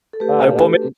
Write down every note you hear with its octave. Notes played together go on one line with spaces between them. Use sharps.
A4
A3 G4 B4
D4 F#4
A3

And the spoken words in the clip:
Cara, aí o Palmeiras.